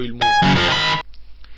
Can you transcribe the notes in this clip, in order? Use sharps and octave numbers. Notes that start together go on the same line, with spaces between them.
G#5
F#2 C#3
F2 F3
D#3 B5